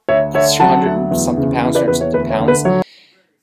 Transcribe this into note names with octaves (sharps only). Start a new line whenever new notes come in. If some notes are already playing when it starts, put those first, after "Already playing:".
D2 C#5 E5
D3 C#5 E5
F#3 F#5 A5
D2
E2
C#3
E3
B4 D5
E2 B4
C#5
D2 B4
C#5
D3
B4
F#3 C#5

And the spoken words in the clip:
200 something pounds, 200 something pounds